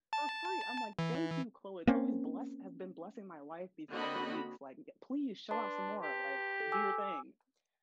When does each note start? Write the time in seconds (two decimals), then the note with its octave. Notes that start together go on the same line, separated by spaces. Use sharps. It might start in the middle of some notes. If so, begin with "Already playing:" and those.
0.13 A5
0.99 E3
1.87 A#3 C4 C#4
3.91 D3 A#3 C4 F#4 D#5 B5
5.51 D4 B4 A5 C6
6.02 G4
6.60 A4
6.72 G#5 D6 E6